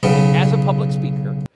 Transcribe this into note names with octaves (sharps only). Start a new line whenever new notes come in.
B1 C#3 B3